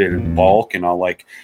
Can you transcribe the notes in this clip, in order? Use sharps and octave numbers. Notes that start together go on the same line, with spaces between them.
F#2
A#2
E2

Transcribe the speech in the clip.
it in bulk, and I'll like.